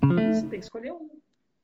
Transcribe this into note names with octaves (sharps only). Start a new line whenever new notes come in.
C#3
F3
A3